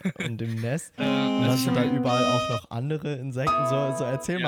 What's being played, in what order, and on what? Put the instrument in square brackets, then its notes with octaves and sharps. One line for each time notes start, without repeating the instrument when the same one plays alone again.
[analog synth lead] G#3 [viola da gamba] C4
[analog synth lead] B3
[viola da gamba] D#5
[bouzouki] A3 B3 E4 [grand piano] D#6